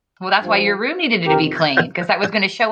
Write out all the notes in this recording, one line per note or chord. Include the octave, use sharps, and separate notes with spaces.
G2 F3
F2 C3 D#3 G4 A#4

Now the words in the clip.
Well, that's why your room needed to be clean because that was going to show